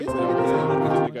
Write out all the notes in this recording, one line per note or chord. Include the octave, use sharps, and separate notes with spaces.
C3 C5
F4
F3
G4
C3 A#4
D#3
C3 G4
D#3 F4
G4